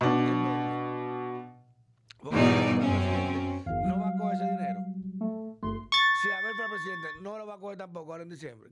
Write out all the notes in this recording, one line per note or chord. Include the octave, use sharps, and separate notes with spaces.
B2 D4
E2 G#2 B2 G3 D#4 D5
F#2 C4 C#4
G1 E2 F5
F#3 G3
A3
G1 A3 C6
C#6 A6